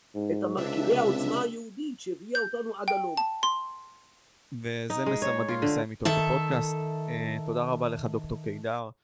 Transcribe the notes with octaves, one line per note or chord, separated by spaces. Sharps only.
G#2
C#2 C3 D4 E5
G6
G5
A5
C6
D#4
G#3
C#5
F4
D3
D#3 A4 E5 A5